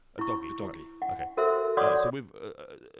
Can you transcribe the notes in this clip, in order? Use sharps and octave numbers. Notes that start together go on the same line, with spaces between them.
E4 C#6
F#5
F#4 A4 A#4 C5 E5
C#5 D5 F#5 C6 D6 D#6